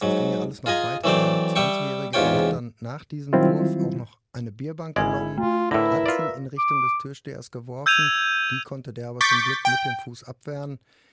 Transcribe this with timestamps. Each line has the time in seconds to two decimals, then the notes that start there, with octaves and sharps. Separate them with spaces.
0.02 G#2 F#3
0.66 F4 G#4 D#5 G#5 A#5
1.04 E3 F#3 A3 C4 C5 D5
1.56 G3 E5 G5 C#6
2.13 E2 G#2 C3 F4 C#5 G5
3.33 D#3 F#3 G3 C4 E4 F4
4.96 G#1 G#3 E4 D5 G#5 G#6
5.38 A3 F4
5.71 A2 D3 E4 A#4 B4 E5 A#6
6.06 F4 D5
6.58 D6
7.86 E6 G6 G#6 D#7 F7
9.21 C#6 D6 G6 A6 B6
9.65 G5